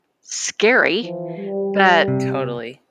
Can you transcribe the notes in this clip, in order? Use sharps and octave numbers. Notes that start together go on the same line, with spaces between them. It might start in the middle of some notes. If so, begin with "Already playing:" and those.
E3 F3
G3
C3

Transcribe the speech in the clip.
scary. But totally.